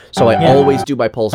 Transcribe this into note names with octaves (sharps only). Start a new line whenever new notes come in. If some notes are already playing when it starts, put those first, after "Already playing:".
G2 G5
F#5
F#3 G5
G5